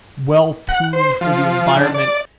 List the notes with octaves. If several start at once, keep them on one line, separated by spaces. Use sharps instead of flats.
F#5
C5
F3
D3
D5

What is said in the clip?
well tuned for the environment